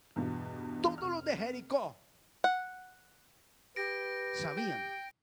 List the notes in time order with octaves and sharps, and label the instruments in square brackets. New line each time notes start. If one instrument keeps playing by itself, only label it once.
[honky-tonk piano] E2 G2 B2
F1 F6
[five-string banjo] F#5
[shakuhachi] G4 [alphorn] B4 [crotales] A#6 D7
[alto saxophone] G5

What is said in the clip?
Todos los de Jericó sabían